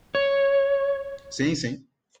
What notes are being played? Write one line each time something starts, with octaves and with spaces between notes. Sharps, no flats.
C#5